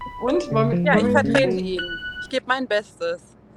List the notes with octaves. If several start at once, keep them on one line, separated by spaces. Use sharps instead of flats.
B5
D5
C#3
F3
G#2
C#3
F#3
F#6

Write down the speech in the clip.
Und wollen wir, Ja, wollen ich vertrete ihn. Ich gebe mein Bestes.